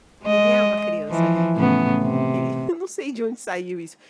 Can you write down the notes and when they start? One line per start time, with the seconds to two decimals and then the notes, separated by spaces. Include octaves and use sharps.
0.23 G#3 D#5
1.08 E3 F3
1.55 A2 C#3 B3
2.02 C3